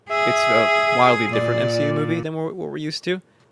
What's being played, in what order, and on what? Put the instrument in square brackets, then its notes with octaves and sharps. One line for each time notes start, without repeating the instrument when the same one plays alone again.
[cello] G#4 [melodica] E5
[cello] A#2 [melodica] D5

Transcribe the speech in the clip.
it's a wildly different MCU movie than what, we're used to.